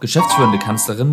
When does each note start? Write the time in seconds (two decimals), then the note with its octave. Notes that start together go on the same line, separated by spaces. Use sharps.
0.19 A#5 C#6
0.30 G5 B5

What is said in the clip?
geschäftsführende Kanzlerin